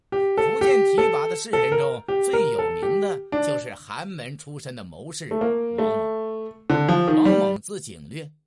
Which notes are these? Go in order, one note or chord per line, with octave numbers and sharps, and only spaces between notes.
G4
A4
G4
A4
A4
A#4
G4
A#4
A4
G4
D4
A3
A#3
A3
D3
F3
D#3
G3